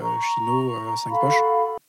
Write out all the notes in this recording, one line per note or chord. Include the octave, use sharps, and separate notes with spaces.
A#5 C#6
F#4 A4 F5 B5